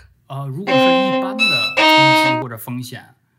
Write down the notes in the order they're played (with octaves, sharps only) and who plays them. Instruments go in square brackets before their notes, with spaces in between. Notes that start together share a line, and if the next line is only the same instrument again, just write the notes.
[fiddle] C4
E6
D#4